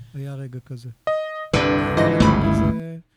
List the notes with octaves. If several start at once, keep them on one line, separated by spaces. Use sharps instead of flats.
D#5
C2 G2 D3 D4 B4
G#2 E3 F3 D#5 A#6
G1 C#2 G2 A3 B5
E4